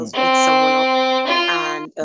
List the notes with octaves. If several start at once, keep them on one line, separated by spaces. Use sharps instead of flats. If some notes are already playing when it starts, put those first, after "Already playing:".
C4
F4